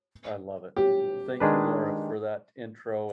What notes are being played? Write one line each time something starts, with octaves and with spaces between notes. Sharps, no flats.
G4
D#3 G#3 D4 G#4 B4